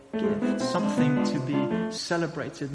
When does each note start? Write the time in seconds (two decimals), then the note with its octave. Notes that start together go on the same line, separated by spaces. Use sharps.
0.13 A3
0.23 G#2 G#3
0.42 G#3 B3 C4 E4
0.60 B2 C4
0.79 G#3 D4
0.97 C3 B3
1.16 G#3 D4 F4
1.34 C3
1.52 G#3 D4 F4
1.70 F2 A3